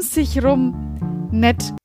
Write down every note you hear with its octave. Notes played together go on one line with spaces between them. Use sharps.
D2
D3 F3
D2
D3 F3
F2
D3 G#3